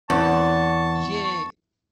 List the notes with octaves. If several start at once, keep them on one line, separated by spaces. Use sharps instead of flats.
E2 A5 C#6